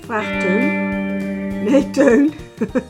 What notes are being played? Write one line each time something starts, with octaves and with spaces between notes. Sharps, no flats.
G3 D4